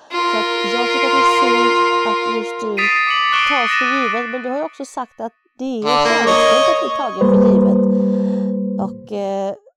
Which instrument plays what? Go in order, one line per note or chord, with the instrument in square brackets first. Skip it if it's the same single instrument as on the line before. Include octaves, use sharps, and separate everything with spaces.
[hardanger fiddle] F4 A#4
[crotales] D#6 A6 B6 C7 D7 D#7
D6 C#7 F#7
C#6 F#6 C#7 D7 E7 G7
A6 A#6 D#7 E7
[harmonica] D3
A#3
C#5 D#5
[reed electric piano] G3 A#3 B4 C5